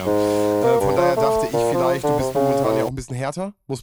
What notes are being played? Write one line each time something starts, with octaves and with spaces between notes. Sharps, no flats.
G#2
A#3
G2
F3
A3
A#2
F3
D3
C3
C#3
A2